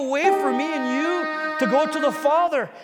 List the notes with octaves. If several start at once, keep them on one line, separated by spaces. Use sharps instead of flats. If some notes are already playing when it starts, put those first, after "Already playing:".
D#4 G4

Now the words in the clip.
way for me and you to go to the Father.